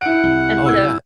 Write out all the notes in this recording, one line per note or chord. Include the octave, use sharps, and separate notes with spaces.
E4 F#5 D7
C2
E6 G#6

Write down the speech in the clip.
And Oh, so yeah.